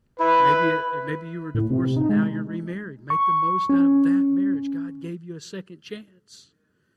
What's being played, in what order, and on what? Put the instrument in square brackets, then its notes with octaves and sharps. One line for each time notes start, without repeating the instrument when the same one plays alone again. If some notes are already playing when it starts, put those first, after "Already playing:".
[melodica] E4 [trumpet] B4
[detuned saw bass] A2
C3
D#4
G#3
[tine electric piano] C#6
C#4